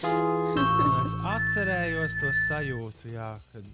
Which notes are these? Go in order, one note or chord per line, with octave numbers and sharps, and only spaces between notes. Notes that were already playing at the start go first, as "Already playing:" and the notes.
E3 F4 G#4
A1 C#6 E6 G6
A6
A6